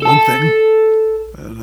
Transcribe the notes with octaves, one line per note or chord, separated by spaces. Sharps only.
A4 A5